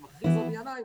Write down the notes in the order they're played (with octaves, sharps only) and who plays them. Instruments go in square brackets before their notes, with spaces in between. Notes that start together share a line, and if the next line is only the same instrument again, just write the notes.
[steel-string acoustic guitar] E3 B3 E4